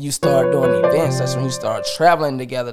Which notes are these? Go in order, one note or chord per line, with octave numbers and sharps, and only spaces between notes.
F3 B4 C#5
B4 C#5
F3 B4 C#5
C5 D5
C3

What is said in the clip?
you start doing events. That's when you start traveling together.